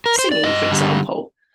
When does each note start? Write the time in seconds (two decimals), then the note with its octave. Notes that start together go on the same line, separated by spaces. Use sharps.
0.06 A#4
0.19 C5
0.32 D5
0.44 G2 D#5
0.71 D3 G3